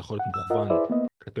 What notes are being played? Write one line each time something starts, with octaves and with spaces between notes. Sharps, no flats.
F#5
E6
F4 A#4 D#5 F#5
E4 G#4 B4 C5 D5 E5
A#3 B3 D#5